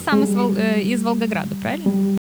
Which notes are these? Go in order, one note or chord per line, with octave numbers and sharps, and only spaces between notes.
G#3
G3
G3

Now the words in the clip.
сам из, э, из Волгограда, правильно?